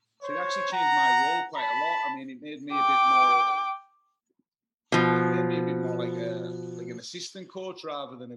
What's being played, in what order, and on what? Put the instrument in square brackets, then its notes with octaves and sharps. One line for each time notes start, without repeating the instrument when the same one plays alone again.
[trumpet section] C5 C#5
F#5 A#5
A5 B5
[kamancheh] G5 D6
[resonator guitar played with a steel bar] B2 F3